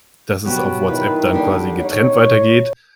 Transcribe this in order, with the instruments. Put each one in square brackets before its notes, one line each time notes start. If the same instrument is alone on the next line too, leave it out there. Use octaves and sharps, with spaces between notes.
[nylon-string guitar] B2 F#3 G3
[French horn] D#3 [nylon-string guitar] E4 F4 B4
[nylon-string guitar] D3 G3 D4
[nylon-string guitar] D#4 [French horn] C#5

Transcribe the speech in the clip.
dass es auf WhatsApp dann quasi getrennt weitergeht.